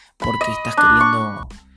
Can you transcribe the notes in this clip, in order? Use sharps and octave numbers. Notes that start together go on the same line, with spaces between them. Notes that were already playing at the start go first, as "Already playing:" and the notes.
B5
D#5
D4
C#6